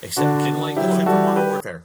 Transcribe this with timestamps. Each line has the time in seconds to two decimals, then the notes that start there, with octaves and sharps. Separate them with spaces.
0.17 D3 D4 F#4
0.76 F#3 E4 G4
1.06 G3 F#4 A4
1.36 G4 B4